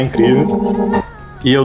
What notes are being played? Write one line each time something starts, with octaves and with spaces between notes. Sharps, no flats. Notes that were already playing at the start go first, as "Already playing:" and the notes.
G3 G#3 A#3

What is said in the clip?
incrível. E eu